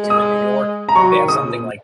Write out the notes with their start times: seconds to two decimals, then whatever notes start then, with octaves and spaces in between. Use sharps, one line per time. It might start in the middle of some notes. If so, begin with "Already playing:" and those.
Already playing: G#3
0.10 D#6
0.89 A#5
0.95 F#3 C#6
1.12 D#3
1.28 C#3 D#6
1.46 A#2